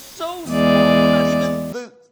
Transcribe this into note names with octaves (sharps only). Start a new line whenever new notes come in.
E2 G#3 D5